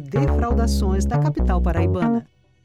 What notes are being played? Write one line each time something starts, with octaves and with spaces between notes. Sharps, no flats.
C#3
D2
C#2
D3
B1
F#2
A#3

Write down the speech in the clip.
defraudações da capital paraibana.